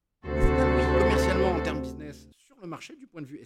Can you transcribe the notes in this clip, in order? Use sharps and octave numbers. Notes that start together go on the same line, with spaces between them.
D2 C3 F#4 A4 C5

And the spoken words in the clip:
au final, oui, commercialement, en termes business, sur le marché, du point de vue, et